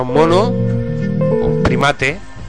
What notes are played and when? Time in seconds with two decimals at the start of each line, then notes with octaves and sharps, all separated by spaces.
0.09 B4
0.15 A#3 A#4 C5
0.30 A#2
0.44 F#3
0.59 A#2
0.73 A#3
0.88 D#3
1.02 G3
1.17 D#3 C5
1.31 A#3 A4 B4
1.46 D#3
1.60 F#3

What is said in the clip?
un mono, un primate,